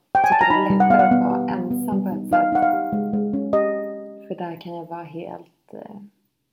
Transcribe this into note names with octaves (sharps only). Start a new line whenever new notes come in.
G5
G#5
A5
A#5
D#4 B5
G3
F#5
B3 F5
F#5
B3
G4
G3
B3
G3
D#4
D#4 F5
D#4 F#5
F5
G4
G#3
G#3
C#4
G4 D#5